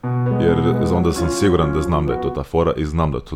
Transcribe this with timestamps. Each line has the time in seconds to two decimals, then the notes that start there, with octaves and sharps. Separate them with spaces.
0.03 B2
0.26 G#3 B3
0.49 B2
0.71 G#3 B3
0.94 F#3
1.16 C#4 F4
1.39 F#3
1.62 C#4 F4
1.85 F3
2.07 B3 F#4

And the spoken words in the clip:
jer onda sam siguran da znam da je to ta fora i znam da tu